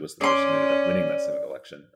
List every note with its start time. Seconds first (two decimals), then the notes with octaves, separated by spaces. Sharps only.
0.21 C#4 D5 C6